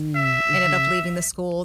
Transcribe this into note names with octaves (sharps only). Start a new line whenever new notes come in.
E5